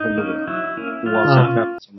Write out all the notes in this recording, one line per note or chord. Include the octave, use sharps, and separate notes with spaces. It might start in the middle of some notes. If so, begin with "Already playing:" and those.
Already playing: D#4
A#3 C#4
F#3 E4
A#3 C#4
F#3 F4
A#3 C#4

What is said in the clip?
förlora. Oavsett Nej. vem som